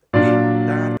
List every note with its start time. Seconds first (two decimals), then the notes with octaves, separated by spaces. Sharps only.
0.13 A#2 F#3 D4 D5 F5